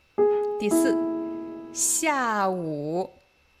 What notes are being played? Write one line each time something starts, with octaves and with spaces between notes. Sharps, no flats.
G#4
E4